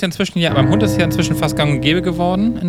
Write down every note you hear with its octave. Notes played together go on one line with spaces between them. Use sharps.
C2 G#2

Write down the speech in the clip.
ja inzwischen ja, beim Hund ist ja inzwischen fast gang und gäbe geworden in